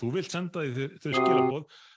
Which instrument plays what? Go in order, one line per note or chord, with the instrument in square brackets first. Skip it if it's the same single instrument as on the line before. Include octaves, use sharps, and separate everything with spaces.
[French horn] C3 [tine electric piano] F#4 D#6 C7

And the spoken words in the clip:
þú vilt senda þau, þau skilabóð